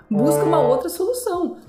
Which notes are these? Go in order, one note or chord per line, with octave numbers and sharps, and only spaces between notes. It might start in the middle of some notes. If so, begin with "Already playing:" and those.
D3